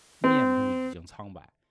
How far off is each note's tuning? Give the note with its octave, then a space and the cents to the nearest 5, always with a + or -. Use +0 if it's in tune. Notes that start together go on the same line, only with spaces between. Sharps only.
C4 -25